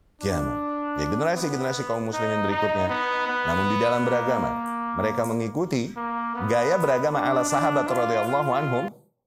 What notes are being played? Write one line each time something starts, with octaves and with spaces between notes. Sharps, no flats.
D4
B3
D#4
D#4
B3
B3
A#3
A#3
B3
D4
D4
F4
F4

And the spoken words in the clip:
kiamat. Ya generasi-generasi kaum muslimin berikutnya namun di dalam beragama mereka mengikuti gaya beragama ala sahabat radhiyallahu anhum?